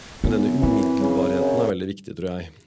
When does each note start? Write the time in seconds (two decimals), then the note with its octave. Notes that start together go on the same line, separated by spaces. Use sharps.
0.24 F#2 B3
0.62 E3 C4
1.01 C#3
1.41 F#2